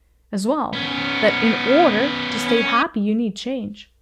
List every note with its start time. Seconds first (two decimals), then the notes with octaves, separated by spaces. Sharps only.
0.73 B3 C#4
2.48 C#4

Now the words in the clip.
as well that in order to stay happy you need change.